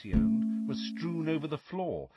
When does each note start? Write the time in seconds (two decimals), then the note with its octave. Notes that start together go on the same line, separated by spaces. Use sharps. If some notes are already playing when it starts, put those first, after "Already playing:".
0.13 A3 C#4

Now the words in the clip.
he owned were strewn over the floor,